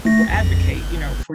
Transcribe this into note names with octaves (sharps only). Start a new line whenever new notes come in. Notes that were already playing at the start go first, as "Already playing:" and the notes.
A3 A#6
A#1 F2
G1